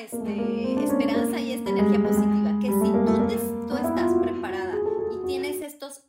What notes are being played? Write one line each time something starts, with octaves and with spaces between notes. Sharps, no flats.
A#3
A3
G#3
A#3
C4
D4
C#4
A#3
G3
G#3
G#3
G#3
G3
A3
A#3
A3
A#3
B3
E4
F4
F#4
F4
F#4
G#4
A4
A4
F#4
F#4